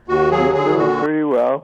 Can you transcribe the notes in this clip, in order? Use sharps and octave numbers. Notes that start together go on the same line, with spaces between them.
D#2 F#4
F#3 G#4
D3 G#4
A#2 F#4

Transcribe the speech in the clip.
She's doing pretty well.